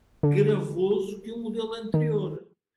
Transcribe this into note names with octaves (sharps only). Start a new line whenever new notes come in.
D3
D#3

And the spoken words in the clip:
gravoso que o modelo anterior.